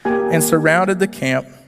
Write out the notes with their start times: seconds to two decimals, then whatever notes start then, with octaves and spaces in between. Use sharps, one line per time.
0.05 A#3 G4 G#5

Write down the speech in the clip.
and surrounded the camp